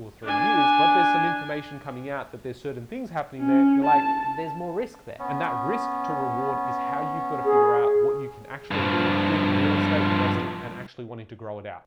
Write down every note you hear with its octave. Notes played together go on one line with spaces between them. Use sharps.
D4 G#5
C#4
A5
B3 C#4
G#4
G2 F3